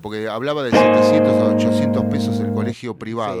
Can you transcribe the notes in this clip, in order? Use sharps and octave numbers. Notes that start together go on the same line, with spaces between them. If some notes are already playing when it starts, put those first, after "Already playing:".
G#2 A#3 D#4 A4 C5 G#5